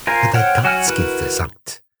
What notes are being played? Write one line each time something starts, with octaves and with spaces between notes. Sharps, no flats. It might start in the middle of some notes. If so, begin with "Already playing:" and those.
F4 A#4 C5 F5 G#5
C5 C#5 F#5 G5 F6
F#3 F#4 G#5 F6
E4 F#4 A#4 B4